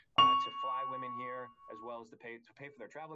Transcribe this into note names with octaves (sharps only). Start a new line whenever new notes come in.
C#6 F7